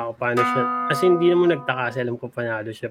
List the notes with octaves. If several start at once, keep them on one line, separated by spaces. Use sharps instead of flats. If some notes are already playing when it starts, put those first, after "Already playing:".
B3 F5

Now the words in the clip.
ako paano siya. Kasi hindi naman nagtaka kasi alam ko panalo siya.